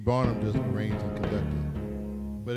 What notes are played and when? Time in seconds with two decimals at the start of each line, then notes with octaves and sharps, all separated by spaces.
0.23 A#1 G#2 B2
0.54 B2 D#3 A3 C4
0.89 D#1 D2 G#2
1.26 D2 D#3 F#3 A3
1.74 C#2 G#2